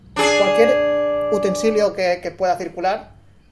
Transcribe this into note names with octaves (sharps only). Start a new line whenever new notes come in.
D4 G#4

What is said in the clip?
cualquier utensilio que, que pueda circular,